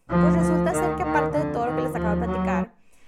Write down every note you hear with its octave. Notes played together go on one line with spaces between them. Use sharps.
D2 F3
F3
D2 D#3
D#3
F2 D3
D#3
D#2 F3
F#3